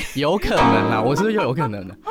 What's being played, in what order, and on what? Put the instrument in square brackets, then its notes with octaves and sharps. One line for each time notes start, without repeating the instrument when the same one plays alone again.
[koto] F#3 A#3 C#4 D#4 E4